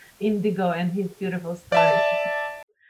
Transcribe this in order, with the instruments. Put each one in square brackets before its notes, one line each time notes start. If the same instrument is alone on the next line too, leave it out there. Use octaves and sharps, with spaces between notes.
[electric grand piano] D5 E5 A5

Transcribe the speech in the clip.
indigo and his beautiful story.